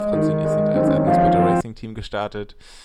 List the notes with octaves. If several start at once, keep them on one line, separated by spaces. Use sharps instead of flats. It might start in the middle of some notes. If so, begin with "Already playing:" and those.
Already playing: G#3
D#3
G#3
D#3 C4
C#4
D#4
F3 F4
C4